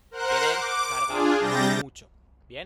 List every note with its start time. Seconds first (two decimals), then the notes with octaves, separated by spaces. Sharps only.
0.11 A#4 C5 F#5 F#6
0.50 D6
1.07 D4 F4 G#4
1.39 C3 G3 G6 A6 A#6